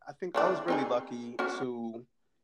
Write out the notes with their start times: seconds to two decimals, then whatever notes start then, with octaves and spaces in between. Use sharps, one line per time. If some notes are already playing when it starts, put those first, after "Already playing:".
0.35 C#3 E3 D4
0.68 C4 D#4 G#4
1.39 C#4 F#4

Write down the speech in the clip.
I think I was really lucky to